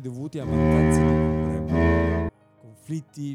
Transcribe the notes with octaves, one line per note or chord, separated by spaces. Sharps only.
D#2
E2 A3